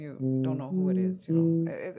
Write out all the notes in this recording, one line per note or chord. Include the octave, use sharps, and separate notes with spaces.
C3
F#3
E3